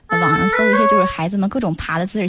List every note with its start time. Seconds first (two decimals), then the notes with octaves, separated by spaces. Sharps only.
0.11 A4
0.32 A4
0.53 B4
0.73 C#5